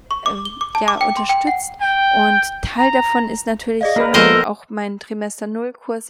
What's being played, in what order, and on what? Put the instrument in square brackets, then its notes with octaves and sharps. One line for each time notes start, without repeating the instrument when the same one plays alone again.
[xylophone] C#6
D6
G7
D6
A5
D6
G5
C6
G5
F#5
[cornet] G5
A#5
[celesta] G#4 D5 F5 [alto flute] D#5
[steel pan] A#3 A#4 B4
[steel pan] F3 B3 [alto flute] A4 [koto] A#4 C5 D#5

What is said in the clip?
äh, ja unterstützt und Teil davon ist natürlich ähm, auch mein Trimester Null Kurs.